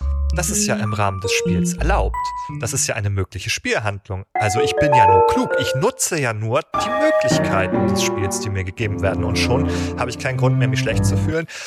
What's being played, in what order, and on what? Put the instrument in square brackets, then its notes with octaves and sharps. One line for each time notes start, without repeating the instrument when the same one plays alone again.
[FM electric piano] C#2
D#3
G#3
D6
A#4
F3
A1
B5
D3
[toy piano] F#5
A4
D5
A5
A#4
B4
C5
[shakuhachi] D#5 [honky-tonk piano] G#5 D6
[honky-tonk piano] F#2 D#3
[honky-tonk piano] A#2 G3 [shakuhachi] F#4
[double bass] F2 D3
C3
A1 G2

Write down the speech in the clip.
das ist ja im Rahmen des Spiels erlaubt. Das ist ja eine mögliche Spielhandlung. Also ich bin ja nur klug. Ich nutze ja nur die Möglichkeiten des Spiels, die mir gegeben werden. Und schon habe ich keinen Grund mehr, mich schlecht zu fühlen.